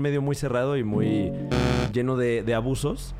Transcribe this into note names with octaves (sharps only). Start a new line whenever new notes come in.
C#3 F#3 A#3
D4
C#2 B2